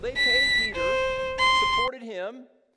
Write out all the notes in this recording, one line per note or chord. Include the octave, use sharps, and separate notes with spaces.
B6
C5
C6